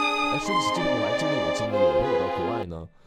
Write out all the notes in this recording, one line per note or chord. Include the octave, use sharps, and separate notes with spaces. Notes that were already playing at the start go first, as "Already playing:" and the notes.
Already playing: D4 G#4 D#6
C4 D#4 G#4 C6
D5
C4 F4 G#4 C5
B4